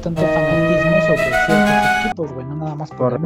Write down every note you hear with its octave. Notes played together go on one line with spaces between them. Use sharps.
D#3 E5
D#5
E3
E5
F#5
G#3 F#5
G#5
F#5